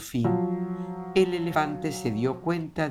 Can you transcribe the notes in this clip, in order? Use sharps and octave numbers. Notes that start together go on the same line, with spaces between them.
F3 F#3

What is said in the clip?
fin, el elefante se dio cuenta